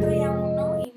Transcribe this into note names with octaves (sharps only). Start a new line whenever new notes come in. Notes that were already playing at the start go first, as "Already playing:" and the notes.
Already playing: F2 C3 F3 G#3 D#5